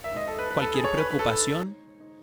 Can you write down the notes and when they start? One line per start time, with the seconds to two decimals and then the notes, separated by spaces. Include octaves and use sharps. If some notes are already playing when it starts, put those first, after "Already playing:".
0.04 E5
0.16 D#5
0.27 A4
0.39 B4
0.51 B4
0.62 A4
0.74 G#4
0.84 C#5
0.97 B4
1.11 B4
1.19 A4